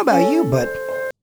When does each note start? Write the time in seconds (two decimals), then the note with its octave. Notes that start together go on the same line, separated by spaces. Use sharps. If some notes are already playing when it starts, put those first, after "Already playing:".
0.11 C#4 A4
0.54 C5
0.89 C5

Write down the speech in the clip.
about you, but